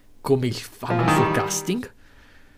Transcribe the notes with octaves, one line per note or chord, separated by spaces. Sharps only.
F3
E3
D#3
G3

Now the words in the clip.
come il famoso casting,